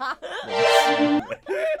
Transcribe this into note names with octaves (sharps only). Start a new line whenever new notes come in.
A#4 D5 E5 G5 A5 C6
D4